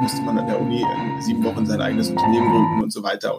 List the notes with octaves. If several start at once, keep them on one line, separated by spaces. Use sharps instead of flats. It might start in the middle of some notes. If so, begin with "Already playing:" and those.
Already playing: B3 A5
C#3
A#3
C#3
A#3 A#5
C#3
G2
D3
C4
F3
A#5
G#2 A5
B5
E3 A#5